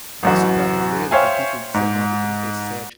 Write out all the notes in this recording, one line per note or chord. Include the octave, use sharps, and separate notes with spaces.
A1 F#2 F#4
C5 C#5 E5 F5 G5 G#5
G#2